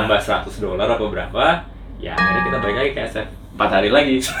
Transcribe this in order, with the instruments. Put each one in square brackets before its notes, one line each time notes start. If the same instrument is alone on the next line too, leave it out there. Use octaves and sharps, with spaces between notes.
[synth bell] F3 F#3 A#5 [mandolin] G#5 [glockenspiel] D6 A#6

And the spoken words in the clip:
nambah 100 dolar apa berapa ya akhirnya kita balik lagi ke SF 4 hari lagi